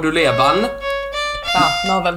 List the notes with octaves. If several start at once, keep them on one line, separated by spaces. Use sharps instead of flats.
C#5
C#5
D5
F5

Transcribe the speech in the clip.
du levan. Ja, navel